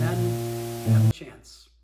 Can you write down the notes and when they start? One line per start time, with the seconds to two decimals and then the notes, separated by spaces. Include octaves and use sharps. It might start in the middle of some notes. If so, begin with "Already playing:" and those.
Already playing: A#2
0.86 A2